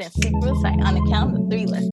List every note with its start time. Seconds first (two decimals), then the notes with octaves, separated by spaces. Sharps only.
0.15 D#2 C#3 E3 G#3
0.34 A5
0.52 C6
0.70 A5
0.84 C6
0.98 C6
1.12 A5
1.26 C3 F#3 A3